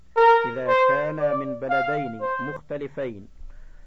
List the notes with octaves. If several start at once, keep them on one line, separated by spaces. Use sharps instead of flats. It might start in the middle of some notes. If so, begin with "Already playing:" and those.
A#4
C5
D5
F5
C5